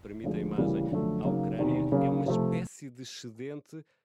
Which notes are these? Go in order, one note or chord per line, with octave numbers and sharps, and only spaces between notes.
D2 D3 F3 G#3
D2 C#3 E3 G3 A#3
F#2 D3 F3 A3
C#3 F#3 A#3 D#4
E2 C3 D#3
C#3 F#3 A#3 C#4
C3 F3 A3